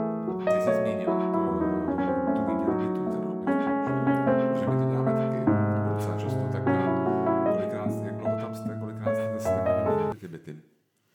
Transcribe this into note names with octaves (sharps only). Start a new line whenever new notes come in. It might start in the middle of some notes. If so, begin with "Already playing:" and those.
Already playing: E3 A3 G#4
F#3
D#5
A3 C#5
C#5
F#3 E4
E4
E2
D#4
F#3 C#4
C#4
C4
A3 C#4
E4
F#3 D#4
A3
G#3 C#4
C#4
C3 C#4
C#4
A3 C4
C3
A3
G#2
G#3
C3
F#3 C#4
E4
A3 F#4
E4
G#3 D#5
A2
A3 E5
A2
A3 C#5
F#2 E5
D#5
G#3 A4